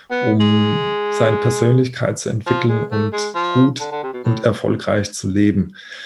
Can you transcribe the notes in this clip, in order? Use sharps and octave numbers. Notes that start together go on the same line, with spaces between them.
B3
G#3
F3
G#3
A3
G#3
F3
D3
D3
C3
B2
A2